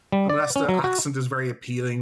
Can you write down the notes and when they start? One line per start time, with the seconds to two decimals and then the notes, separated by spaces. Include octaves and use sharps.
0.12 G3
0.30 D5
0.56 C#4
0.69 F#3
0.84 F#4